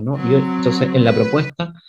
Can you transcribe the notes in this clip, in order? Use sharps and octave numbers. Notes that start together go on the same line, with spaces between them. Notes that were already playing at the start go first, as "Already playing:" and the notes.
F#3 C4
B4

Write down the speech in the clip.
¿no? Y entonces en la propuesta,